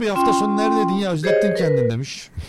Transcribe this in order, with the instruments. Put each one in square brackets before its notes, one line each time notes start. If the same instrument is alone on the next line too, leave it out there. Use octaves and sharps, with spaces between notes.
[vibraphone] C#4 F4 G5 C6
G4 G#4 C5 C#5 D#5
A#4 B4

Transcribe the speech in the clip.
Bey hafta sonu neredeydin ya özlettin kendin demiş.